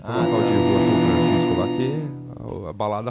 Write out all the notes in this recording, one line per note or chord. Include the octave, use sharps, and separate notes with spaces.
B2 E3 B3 D4 F4 A#5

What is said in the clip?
Então, Ah, uma tal tá. de Rua São Francisco lá que a, a balada